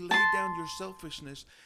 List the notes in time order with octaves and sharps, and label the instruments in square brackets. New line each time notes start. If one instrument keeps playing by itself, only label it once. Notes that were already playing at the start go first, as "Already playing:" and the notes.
[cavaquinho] A5 C6